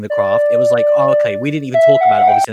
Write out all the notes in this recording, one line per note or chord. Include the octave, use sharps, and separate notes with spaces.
D5
E5
F#5
E5
F#5
G5